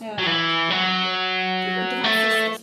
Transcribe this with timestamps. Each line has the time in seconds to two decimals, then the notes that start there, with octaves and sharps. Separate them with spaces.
0.18 F#3
0.27 E3
0.70 F#3
2.04 A3